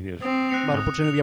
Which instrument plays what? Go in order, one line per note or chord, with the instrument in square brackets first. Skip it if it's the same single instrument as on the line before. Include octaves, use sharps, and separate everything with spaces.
[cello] C4 [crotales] D#6
[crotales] F#6 A#6 C#7 F7
D#6
F7